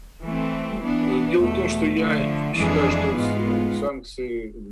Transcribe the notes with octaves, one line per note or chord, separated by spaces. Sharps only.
E3 A3 C4
E3 B3 D4
E2 B2 A3
D3 F3 A3
F2 E3 G#3 D4 G#4
G#2 G#3 B3 F4